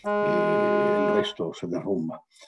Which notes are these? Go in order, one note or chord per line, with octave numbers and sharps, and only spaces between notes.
G#3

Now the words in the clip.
el resto se derrumba.